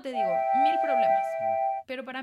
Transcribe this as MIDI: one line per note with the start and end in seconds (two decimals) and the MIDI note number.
0.13 1.77 76
0.13 1.77 79